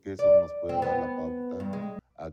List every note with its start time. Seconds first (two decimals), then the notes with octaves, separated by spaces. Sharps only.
0.19 D5
0.69 C4
0.82 B3
1.60 G2
1.73 G#3